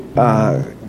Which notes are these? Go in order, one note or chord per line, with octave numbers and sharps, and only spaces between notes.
C#3